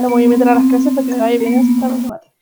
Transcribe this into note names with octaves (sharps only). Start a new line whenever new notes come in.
B3
C4
C4
A#3
B3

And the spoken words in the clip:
no me voy a meter a las clases para que me vaya bien en el certamen de mate.